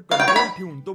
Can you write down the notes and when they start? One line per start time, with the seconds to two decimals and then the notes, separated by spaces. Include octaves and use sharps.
0.11 F5
0.20 G5
0.28 C#5
0.36 B5